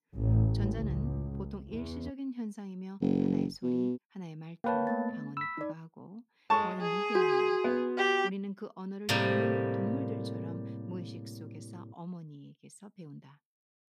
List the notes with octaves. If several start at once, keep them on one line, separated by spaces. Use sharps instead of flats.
A1
C#2
E2
F#1
B2
A#3 B4 C#5 F5 G5 A5
A3 B3 A6
B5 E6 B6
D#4 D5
G#3 A5 C#6
G#4
F#4
B3
G4
A2 C3 G3 A#3